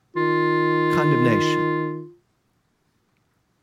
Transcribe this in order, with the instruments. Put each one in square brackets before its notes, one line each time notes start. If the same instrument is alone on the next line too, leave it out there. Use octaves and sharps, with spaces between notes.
[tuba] D#3 [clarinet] F4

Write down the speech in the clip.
condemnation?